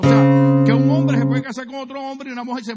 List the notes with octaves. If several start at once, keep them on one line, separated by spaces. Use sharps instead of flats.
C#3 C4